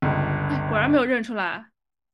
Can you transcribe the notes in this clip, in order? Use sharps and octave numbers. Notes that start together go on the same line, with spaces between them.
G1 C#2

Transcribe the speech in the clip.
哎，果然没有认出来。